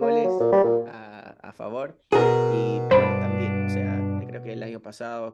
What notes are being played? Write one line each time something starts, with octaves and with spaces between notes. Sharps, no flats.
A#3
F#3
A#2
G3
A#2
B2 G#4 A#4
G2 D4 C5 B5